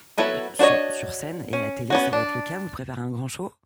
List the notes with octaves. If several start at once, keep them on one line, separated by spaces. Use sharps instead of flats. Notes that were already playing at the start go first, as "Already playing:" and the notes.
F#3 B3 E4 A4 B4
D4 F#4 C5 C#5 D#5
C#4
B3 C#4 F#4
D4